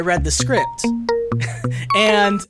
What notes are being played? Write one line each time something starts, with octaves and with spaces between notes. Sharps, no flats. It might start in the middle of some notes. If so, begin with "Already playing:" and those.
C#2
B2
A#5
A#3
A#4
A#2
B2
C#6
A4
E6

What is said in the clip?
read the script. And